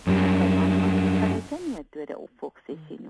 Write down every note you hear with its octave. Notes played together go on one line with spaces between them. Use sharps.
F#2 G3